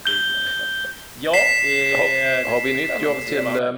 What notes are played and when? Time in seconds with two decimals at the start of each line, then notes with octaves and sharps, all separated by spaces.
0.05 G6 G7
1.33 B6 C7 E7